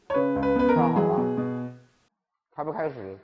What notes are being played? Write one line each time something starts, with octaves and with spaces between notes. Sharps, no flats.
C#5
C#3 B4
C#2
B4
B3 B4
A#4
E3
F#3 G#4
B2
B2